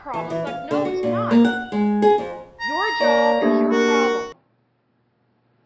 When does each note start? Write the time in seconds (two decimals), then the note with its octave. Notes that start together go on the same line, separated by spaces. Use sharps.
0.14 E3
0.30 E3
0.47 F5
0.71 D3
0.85 F#4
1.03 A#2
1.31 A#3
1.45 F#5
1.72 G#3
2.02 G#4
2.18 F2
2.60 A#5
3.01 A#3 C#5 D5
3.41 A3 A#3 D4 G4
3.71 F#4 A#4